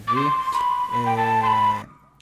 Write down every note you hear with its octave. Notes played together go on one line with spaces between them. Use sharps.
D6
C6
B5
B5
G5
A5
C6
B5